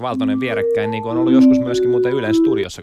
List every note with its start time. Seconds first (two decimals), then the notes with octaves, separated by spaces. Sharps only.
0.11 C4
0.33 D6
0.48 A#4
0.83 A5
1.11 E4
1.28 C4
1.41 D5
1.67 F#4
2.04 B5
2.26 E4
2.44 G4